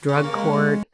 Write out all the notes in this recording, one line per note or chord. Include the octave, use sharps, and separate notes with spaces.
C#3 C#4
A#3
G#3
C#4
G#3